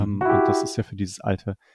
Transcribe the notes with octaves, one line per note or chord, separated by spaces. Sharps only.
E4 F#4 G4